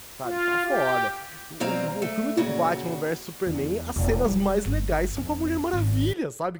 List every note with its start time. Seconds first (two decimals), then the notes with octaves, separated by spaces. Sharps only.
0.25 F4
0.67 G4
1.60 B2 F#3 G3 C4 F5 A#5
2.02 A3
2.37 A#2 C#3 F#4
3.47 E2
3.96 E1
4.24 G3
4.66 G1
5.17 F2
5.73 G#1